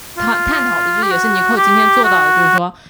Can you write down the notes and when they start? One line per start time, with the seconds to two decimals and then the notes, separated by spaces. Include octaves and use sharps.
0.17 F4
1.02 G4
1.11 F#4
1.57 G4
2.04 F#4